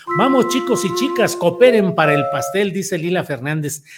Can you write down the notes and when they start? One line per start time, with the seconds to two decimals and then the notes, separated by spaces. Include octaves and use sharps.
0.07 F4 C6 E6 B6
1.64 G#4 E5
2.04 C#5 D#5 F5 E6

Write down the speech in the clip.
Vamos, chicos y chicas, cooperen para el pastel, dice Lila Fernández.